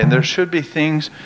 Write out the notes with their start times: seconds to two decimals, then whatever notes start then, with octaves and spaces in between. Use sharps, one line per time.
0.03 D3 E3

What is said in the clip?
And there should be things,